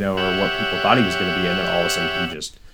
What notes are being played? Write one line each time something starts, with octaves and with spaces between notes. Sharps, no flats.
G4 C#5 E5 F#5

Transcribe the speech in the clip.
know, or what people thought he was going to be. And then all of a sudden, he just